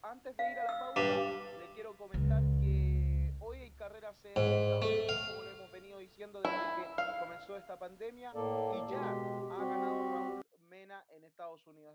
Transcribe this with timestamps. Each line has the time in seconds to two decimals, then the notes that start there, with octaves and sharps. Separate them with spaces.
0.39 F5
0.69 E6
0.96 G2
2.14 C#2
4.36 G#2
4.82 A3
5.09 F5
6.45 E4
6.98 F5
8.34 A2 A#3 A4 D5
8.90 B2 G#3 G4
9.57 G3 C4 F#4 G4